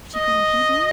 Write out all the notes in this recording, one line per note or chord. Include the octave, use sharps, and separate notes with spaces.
D#5